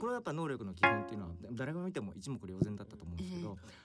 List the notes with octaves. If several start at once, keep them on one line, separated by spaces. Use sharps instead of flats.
C#4 F4 F5 G#5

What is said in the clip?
これはやっぱ能力の基本っていうのは誰が見ても一目瞭然だったと思うんですけど、えまあ